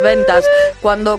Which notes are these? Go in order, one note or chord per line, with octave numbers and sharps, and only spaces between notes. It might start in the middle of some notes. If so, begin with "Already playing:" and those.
Already playing: C5
C5
D5